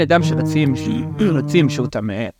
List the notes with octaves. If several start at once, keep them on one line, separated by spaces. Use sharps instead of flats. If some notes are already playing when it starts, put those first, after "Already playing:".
Already playing: G#2
D#3
G2 D#3
D3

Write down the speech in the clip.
אדם שרצים, רצים שהוא טמא.